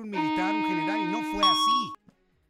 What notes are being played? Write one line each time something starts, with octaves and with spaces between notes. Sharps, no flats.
D#4
C#6